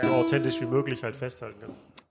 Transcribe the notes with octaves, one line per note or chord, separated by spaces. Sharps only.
E4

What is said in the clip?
so authentisch wie möglich halt festhalten kannst.